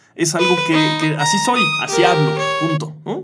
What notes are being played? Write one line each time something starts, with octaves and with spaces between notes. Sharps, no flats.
B4
D#4
A#5
D#6
G4 A#4
C#5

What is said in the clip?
Es algo que, que así soy, así hablo, punto, ¿no?